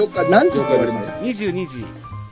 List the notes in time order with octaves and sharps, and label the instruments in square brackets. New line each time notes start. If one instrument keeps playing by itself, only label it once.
[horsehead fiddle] C#5
A4 D5
D#5